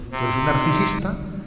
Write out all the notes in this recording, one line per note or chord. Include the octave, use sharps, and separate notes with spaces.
C3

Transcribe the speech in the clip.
tú eres un narcisista,